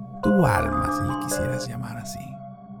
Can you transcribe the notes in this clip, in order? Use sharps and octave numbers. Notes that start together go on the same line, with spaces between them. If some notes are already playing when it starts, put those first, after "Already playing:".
C5 C6
C6
D4
D6
D4
D#6
D4 D6
D4 C6
C5 D5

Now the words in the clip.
tu alma si le quisieras llamar así,